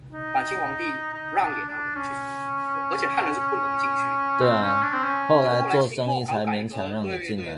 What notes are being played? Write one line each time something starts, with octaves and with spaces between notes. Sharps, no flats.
D#4
D#4
D4
D4
C#4
C4
C#4
D4
C4
C#4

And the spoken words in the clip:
满清皇帝让给他们去。而且汉人是不能进去的。对啊，后来做生意才勉强让你进来的。